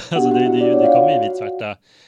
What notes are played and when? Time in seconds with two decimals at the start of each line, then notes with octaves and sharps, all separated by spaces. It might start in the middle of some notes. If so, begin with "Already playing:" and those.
0.15 B3 D4 F#4 G4 F#5
0.31 F#4 F#5
0.46 E4 E5
0.61 D4 D5
0.73 C#5
0.83 F4 F5
0.95 F#4 F#5